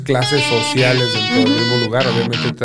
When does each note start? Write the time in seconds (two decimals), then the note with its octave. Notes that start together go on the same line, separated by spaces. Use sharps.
0.22 G#4
0.37 D4
0.78 C#3
0.98 B4
1.15 F#4
1.46 B4
1.59 B4
2.00 B1
2.33 D#2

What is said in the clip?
clases sociales dentro del mismo lugar. Obviamente te